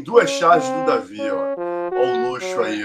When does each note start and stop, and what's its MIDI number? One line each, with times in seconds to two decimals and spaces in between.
0.14 0.41 61
0.52 0.98 60
1.19 1.53 61
1.57 1.90 53
1.92 2.31 66
2.41 2.70 54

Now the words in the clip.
duas charges do Davi, ó. Olha o luxo aí.